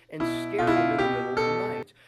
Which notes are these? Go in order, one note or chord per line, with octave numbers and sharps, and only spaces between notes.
B2 E4
B2 F4
E4
F4
B2 G4
B2 A4